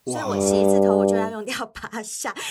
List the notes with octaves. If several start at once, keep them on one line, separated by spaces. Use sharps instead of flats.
G2